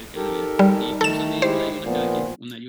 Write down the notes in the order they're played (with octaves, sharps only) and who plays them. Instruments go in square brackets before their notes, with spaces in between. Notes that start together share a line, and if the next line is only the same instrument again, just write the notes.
[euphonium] D#4 [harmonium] G4 A4 A#4
[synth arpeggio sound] G3
[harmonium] D#3 A3 [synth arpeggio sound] A4 E7
[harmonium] G#3 E4 G4 [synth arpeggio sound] C5
[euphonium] A#2 [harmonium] F3 B3